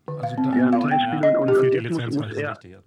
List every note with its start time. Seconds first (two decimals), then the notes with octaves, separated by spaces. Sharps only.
0.08 D3
0.23 F5
0.38 C4
0.53 B3
0.73 F5
0.91 G5
1.23 D#5
1.48 G4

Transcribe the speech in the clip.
Also da, ja, noch ein Spiel ja, und, und, und jetzt muss, muss er.